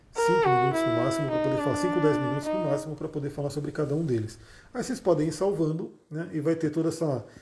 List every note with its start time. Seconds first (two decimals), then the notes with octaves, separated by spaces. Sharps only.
0.16 A#4
0.45 F#4
0.73 E4
1.31 D#4
1.59 D4
2.45 D#4